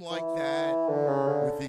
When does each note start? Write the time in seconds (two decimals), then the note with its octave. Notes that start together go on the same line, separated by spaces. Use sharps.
0.11 E3
0.89 D3
1.08 C#3
1.27 D3